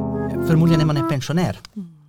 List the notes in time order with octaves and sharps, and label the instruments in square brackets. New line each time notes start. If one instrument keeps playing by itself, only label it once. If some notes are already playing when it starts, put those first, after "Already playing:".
Already playing: [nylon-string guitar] E2 C3 G#3
[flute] G#4
F4
E4
E4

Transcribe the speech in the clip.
förmodligen när man är pensionär.